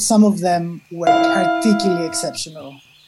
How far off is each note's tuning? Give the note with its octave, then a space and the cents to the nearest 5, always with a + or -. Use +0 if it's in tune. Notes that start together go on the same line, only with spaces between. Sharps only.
E4 +0 F5 +0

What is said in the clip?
some of them were particularly exceptional.